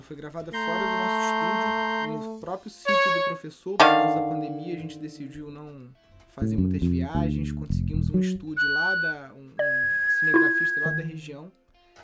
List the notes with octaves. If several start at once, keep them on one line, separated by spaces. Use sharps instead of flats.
A3 A#5 C6 G6
C#5
D3 D#3 F5
A2
F#2
F2
D2
F1
E1
F#3
F#6
D5 G#6
E4 F4
D#3